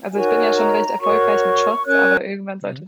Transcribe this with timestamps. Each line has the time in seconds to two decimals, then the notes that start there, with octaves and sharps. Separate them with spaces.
0.13 D#4 F#4 A#4 C#5 G#5
0.56 A#5
0.99 F#4 A#4 C#5 C#6
1.86 C#4 A#4 C#5 F#6